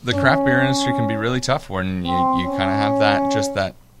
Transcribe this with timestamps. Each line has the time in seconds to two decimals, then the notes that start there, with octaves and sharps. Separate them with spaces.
0.13 C#4
2.06 C4
2.45 C#4